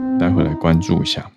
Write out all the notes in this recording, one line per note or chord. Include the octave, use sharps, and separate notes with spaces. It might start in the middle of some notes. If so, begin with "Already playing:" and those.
Already playing: C4
E4
D#4